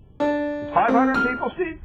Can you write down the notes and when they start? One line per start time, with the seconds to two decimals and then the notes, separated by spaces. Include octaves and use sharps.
0.20 D4
0.88 C4
1.14 F6